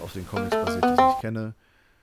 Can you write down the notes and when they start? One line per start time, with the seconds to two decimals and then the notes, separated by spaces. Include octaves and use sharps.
0.36 A#3
0.52 A3
0.67 A#3
0.83 B3
0.98 C4